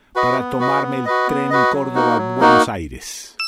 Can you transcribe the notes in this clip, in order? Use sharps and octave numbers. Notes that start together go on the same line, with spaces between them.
F#4 B4 D#5
B3
F#4 B4 D#5
B3
F#4 B4 D#5
B3
F#4 B4 D#5
F#3
A#3 D#4 F#4
F#3
A#3 D#4 F#4